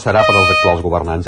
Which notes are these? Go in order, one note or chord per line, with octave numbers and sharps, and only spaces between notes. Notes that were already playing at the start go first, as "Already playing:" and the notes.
D#5